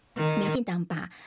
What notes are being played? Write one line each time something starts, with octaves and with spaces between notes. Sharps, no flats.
D#3